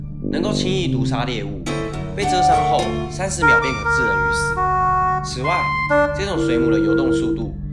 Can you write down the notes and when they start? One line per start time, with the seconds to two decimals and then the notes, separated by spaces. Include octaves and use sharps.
0.22 G1
0.83 C3
1.66 C#4 E4 A4 C5 D#5
1.93 F#2
2.22 D4 G4 F#5
2.52 A4 A#4 C#5 D#5 E5 F#5
2.79 A3 F4
3.42 A#4
3.62 D6
3.85 A#4
4.56 F#4
5.44 C6
5.90 D4
6.33 E4 A#4